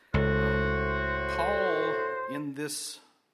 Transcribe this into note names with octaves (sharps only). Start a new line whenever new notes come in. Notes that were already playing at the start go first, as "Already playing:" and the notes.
C#2 A2 F#4 C5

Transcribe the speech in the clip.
Um, Paul, in this